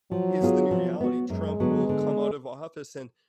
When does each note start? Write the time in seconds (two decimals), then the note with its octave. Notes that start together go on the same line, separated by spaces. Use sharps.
0.11 F3 F#3
0.41 B3 F4 G#4
0.71 F3
1.00 B3 F#4
1.30 F#2 G#3
1.60 D3 F#3 B3
1.89 D3